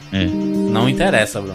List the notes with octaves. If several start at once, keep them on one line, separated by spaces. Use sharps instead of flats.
D#4
G3
D#4
G3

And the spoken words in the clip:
É. Não interessa, Bruno.